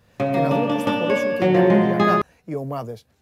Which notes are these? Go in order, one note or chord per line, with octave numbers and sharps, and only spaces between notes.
C#3
A#3
D4
D4
D4
C#5
F#3
F3
G#3
G#4